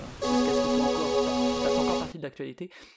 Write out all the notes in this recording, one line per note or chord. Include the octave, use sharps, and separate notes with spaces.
B3 G#4 C#5